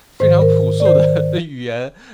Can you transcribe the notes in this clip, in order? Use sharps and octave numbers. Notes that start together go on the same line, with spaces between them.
G#2 D#3 C5
A#4
D5
D#3 C5